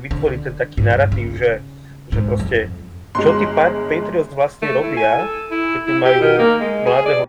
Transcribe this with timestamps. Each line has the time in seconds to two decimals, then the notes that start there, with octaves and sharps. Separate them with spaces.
0.11 D3
0.77 G#2
0.90 G2
1.12 C#3
2.12 G#2
2.40 F2
3.15 G1 G#3 C6
4.62 A3
4.83 E4
4.97 G#5
5.18 A4
5.51 E4
5.86 E4
6.05 G4
6.21 D#3
6.39 A#3
6.60 G#3
6.86 G#4
7.06 D5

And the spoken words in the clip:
vytvoriť ten taký narratív, že, že proste, čo tí Patriots vlastne robia, keď tu majú mladého